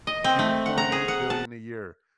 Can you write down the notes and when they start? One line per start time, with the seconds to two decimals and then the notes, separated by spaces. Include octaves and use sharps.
0.07 D#5
0.24 C4
0.39 A3
0.66 F#5
0.78 A#5
0.92 G#4
1.08 F#5
1.30 A5